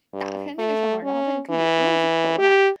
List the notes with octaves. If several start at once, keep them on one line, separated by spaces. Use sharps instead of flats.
G2
A3
C#4
E3
G4